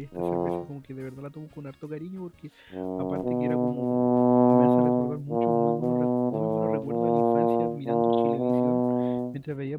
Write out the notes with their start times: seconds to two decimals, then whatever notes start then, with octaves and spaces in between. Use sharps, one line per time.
0.14 F2
2.72 F#2
3.23 B2
3.76 B2
5.29 A#2
5.81 B2
6.32 A2
6.85 A#2
7.87 A#2
8.38 B2